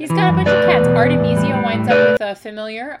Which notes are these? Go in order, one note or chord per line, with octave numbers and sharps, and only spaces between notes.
E3
F#2
A3 B4 D5
E2
B2
E2
A2
G3
G3
A2
A3 B4 D5